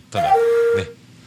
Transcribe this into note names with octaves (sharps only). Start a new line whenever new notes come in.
F5
G5
A#4